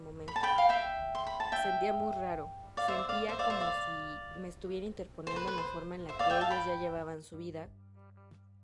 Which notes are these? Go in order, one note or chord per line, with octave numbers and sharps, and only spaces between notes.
B5
A5
G5 B5
F5
E5 G5
C6
B5
A5
E5 G5
D5 F5
C5 E5
D5
D5 F5
C5 E5
D5 F5
C5 E5
D5 F5
C5
B4
B4
C5
C5 E5
D5 F5
E5 G5
F5 A5
G5 B5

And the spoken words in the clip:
momento. Sentía muy raro, sentía como si me estuviera interponiendo en la forma en la que ellos ya llevaban su vida,